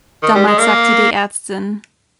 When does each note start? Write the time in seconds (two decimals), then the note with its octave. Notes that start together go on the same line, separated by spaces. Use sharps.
0.23 D#3
0.35 G3
0.47 G#3
0.58 A#3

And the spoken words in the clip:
Damals sagte die Ärztin,